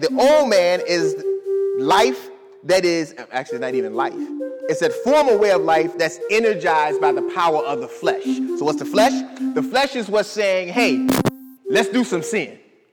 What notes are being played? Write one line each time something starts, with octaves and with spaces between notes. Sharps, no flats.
C4
C5
C5
A#4
G4
G4
G4
A#4
G4
F4
D4
C5
C5
A#4
A#4
A#4
G4
F4
A#4
C5
A#4
G4
G4
F4
A#4
G4
C4
F4
D4
C4
C4
C4
G4
A#4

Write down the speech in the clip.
The old man is life that is, actually, it's not even life. It's that former way of life that's energized by the power of the flesh. So what's the flesh? The flesh is what's saying, hey, let's do some sin.